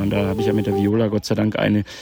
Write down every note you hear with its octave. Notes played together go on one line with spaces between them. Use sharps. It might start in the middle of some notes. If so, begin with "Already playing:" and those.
Already playing: C2 C3 E3
A4
G4
G4